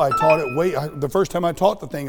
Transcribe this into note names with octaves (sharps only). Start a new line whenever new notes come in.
E6
A5
D#7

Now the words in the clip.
I taught it way I, the first time I taught the thing.